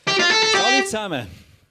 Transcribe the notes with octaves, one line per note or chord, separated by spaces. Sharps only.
G4
F4
A4
A4
G4